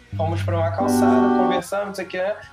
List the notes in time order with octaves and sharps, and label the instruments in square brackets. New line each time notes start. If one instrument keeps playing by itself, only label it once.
[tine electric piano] G2
[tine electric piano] B3 [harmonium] D4 F#4 G4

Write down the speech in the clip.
fomos para uma calçada, conversamos, não sei o que, né?